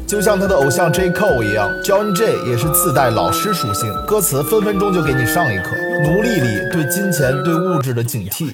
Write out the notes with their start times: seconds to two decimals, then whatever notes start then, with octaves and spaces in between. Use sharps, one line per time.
0.10 F#3 F#6
0.58 F3
1.05 F#3 F#6
1.99 F3 E6
2.34 D#6
2.46 F3 D6
2.69 D#6
2.93 E3 E6
3.40 D3
4.34 D#3 D6
4.81 D#6
4.97 F6
5.13 A6
5.75 F3
6.22 F#3 G6
6.39 G#6
6.54 G#6
6.70 F3 G6
7.17 F#3 F#6
7.32 E6
7.49 D#6
7.63 D#6